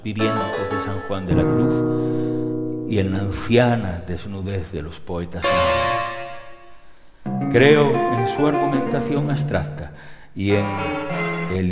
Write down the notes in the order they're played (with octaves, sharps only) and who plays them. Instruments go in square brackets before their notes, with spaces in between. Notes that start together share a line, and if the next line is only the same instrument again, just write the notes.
[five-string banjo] C#4 E4 [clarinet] A4
[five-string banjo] F3 D5
[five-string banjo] G#4 [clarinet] B4
[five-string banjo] C#4 [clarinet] A4
[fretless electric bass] B2 D#3
[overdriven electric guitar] F4 D5 [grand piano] C#5
[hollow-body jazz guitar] C2
C#3
A#2
A3
F4
G4
D4
F4
B3
A#3
D2
[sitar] E2 C#3 G3
D3 C#4 A4
E3 G#3